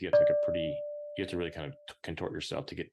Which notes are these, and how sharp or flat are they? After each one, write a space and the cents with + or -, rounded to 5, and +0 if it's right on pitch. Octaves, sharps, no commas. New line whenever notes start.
D5 +5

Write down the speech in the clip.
you have to make a pretty you have to really kind of contort yourself to get